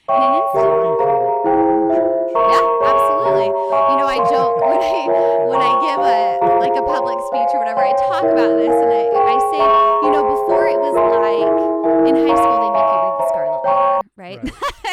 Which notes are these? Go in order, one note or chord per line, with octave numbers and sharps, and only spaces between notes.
C#5 E5 G5 C#6
G4 A#4 E5 A#5 C#6
G#4 C5 F5 A#5
E4 G#4 C5 G5
F4 C5 E5
A#4 E5 A#5 C#6
G#4 C#5 E5 G#5 C#6
G4 C#5 E5 A#5
C#5 E5 G#5 C#6
A#4 F5 C6
C#5 E5 G5 A#5
F4 A#4 C#5 E5 G#5
C5 G5 A#5 C#6
G4 C5 F5
F4 G#4 C5 F5 A#5
C#5 G5 C6
C5 F5 G#5
C#5 G5 C6
E4 A#4 C#5 E5
A#4 F5 G#5
G#4 C5 G5 C#6
G#4 E5 A#5 C#6
G#4 C5 G5 C6
F4 G#4 C#5 E5 A#5
F4 A#4 E5 G#5 C6
E4 G#4 E5 G#5
E4 A#4 E5 G#5
C#5 F5 A#5 C#6
C#5 E5 G#5 C#6
C5 E5 A#5
C#5 G5 A#5 C#6